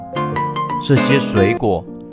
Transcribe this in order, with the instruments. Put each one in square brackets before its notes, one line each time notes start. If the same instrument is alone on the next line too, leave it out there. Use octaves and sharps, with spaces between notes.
[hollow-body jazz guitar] D3 A3 D4 F4 C6
B5
C6
B5
C3 G#3 B3 D4 C5
B4
F4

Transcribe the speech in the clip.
这些水果